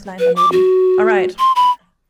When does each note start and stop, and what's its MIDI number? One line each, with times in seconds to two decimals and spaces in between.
0.20 0.31 71
0.36 0.51 86
0.52 1.27 66
1.39 1.52 84
1.56 1.71 83